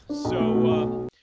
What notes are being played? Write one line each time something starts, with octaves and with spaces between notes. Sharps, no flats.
D4
B1
A3
B2
B1